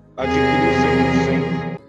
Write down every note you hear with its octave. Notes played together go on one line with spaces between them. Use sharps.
E2 C3 F#3 G#4 A#4